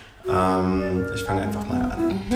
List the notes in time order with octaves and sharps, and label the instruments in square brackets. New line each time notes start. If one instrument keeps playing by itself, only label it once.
[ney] F#4
C#4
D5
A#4
G#5
G#3
B3
E4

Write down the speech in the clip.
Ähm, ich fange einfach mal an. Mhm.